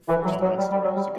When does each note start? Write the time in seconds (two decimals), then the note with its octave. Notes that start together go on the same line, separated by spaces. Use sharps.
0.09 E3
0.25 F#3
0.42 F#3
0.58 G3
0.71 G3
0.83 F#3
0.96 G3